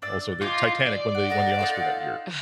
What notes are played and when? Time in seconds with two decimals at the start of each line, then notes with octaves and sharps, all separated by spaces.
0.02 D4 D5 E6
0.41 D#4 F4 G#5 D6
0.86 D5
1.15 F#5
1.30 D#4 A4 A#4 F#5
1.59 D#4 F4 A4